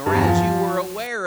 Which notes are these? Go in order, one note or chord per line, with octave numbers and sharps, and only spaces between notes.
G2
E2
F3